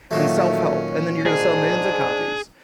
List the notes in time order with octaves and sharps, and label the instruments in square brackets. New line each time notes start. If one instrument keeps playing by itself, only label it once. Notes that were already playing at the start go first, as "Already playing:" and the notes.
[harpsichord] A#2 D#3 F#3 [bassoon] A3 [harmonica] C#4
[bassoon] G#2 [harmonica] D4 [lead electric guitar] G#4